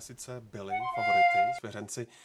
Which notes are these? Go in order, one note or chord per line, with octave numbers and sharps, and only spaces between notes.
F#5
C6
F5